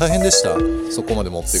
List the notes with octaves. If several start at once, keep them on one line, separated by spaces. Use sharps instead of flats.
E5
D5
B4
A#4
E4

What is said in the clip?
大変でした？そこまで持っていくの。